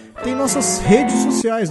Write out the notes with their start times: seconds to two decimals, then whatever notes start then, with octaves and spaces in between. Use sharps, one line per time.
0.18 A4 E5
0.45 G#2 F#3 F5
0.84 B4 C#5 F#5
1.06 A3 C4 F4